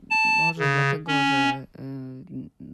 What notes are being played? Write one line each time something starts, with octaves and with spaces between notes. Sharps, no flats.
A5
C#3
C#4